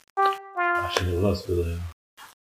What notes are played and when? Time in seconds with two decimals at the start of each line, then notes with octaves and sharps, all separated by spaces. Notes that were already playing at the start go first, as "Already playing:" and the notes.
0.17 G4
0.56 F4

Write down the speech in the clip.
Ach, schöne Urlaubsbilder, ja.